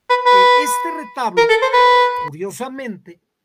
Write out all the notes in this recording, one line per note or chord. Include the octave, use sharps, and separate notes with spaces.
B4
B4
A#4
A4
C5
B4